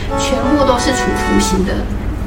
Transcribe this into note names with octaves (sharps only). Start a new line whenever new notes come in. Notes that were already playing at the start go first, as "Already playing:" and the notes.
C#4 A4
A4 D5
C#5
F#4 B4
B4
A4
F#5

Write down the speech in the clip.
全部都是处徒刑的。